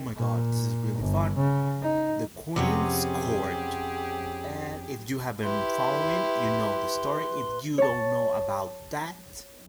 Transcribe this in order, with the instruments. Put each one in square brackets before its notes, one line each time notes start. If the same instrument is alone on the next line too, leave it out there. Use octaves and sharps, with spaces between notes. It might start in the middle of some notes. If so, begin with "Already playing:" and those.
[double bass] A#2
G1
C#3
D#4
[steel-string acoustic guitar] F2 C#4 C#5 [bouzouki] C3 B3 [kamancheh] G4 G#4
[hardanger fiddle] E4 G4 [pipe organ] B4 C6
[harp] C#5 A5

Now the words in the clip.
my god, this is really fun. The Queen's Court and if you have been following, you know the story. If you don't know about that,